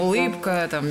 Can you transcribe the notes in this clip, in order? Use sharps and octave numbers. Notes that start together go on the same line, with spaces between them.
F3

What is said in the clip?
улыбка, там